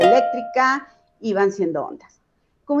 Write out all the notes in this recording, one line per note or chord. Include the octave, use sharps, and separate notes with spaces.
D#5 F5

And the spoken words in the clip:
eléctrica y van siendo ondas. Como